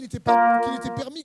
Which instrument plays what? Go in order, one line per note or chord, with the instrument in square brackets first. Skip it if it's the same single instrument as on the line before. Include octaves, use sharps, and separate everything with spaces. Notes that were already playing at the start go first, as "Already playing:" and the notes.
[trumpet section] A#3 F4 A#4